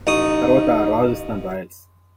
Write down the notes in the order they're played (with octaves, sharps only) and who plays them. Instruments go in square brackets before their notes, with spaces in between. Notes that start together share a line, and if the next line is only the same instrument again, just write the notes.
[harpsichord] A1 C#6 D#6 [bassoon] D#4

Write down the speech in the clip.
తర్వాత రాజస్థాన్ రాయల్స్.